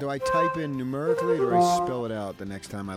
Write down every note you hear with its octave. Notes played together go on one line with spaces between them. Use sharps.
C5
A#4
C5
A#4
G4
F3